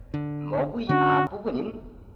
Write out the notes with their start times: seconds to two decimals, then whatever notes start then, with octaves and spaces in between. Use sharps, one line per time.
0.14 D3
0.89 D3 C#4 D4 F#4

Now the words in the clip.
목의 앞부분인